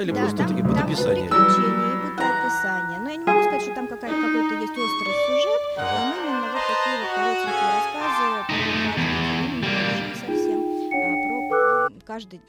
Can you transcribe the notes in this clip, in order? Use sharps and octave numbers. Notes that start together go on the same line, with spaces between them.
G#2
B1
D2
A5
B4
E3 F#3 G3 E6
E3 F#5 A#5
G#4
D#4
C#6
D5
G#3 A#3 D#4 A#4 F#5
D4 C5
B4 C5 D#5 A5 A#5 C6
F#4
C#4 G#4 A4 F5 G#5
D#4 F4 G5 A5 C6 D6
A3 D#4
E2
G3 A#3
D#4 F4 G#4 G5
D4 C#5 F#5 G5 C#7
A4 B4 G5 D6 E6 F#6